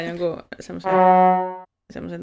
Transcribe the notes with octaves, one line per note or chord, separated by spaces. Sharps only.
F#3